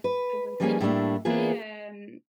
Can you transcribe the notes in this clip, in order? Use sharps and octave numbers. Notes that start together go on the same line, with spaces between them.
B4
F3 G3 G#3 A#3 C#4 G#5
A2 G3 A3 A#3 C#4 D4
E3 A#3 B3 F4 G#4